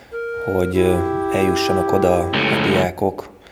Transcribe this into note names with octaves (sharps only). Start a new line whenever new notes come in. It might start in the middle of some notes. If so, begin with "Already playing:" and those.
A#4
E4 G4
C#2 A2